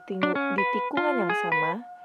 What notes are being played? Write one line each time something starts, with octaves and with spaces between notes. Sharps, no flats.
D4
C#4
B4
F4
G#4
B4